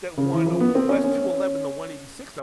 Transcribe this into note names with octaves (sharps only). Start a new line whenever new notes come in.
C#3
E3
F3
B3
C4
C#4
C#4